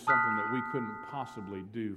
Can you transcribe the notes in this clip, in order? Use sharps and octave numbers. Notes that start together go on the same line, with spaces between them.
A5 D#6 F6 F#6 B6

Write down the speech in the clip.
something that we couldn't possibly do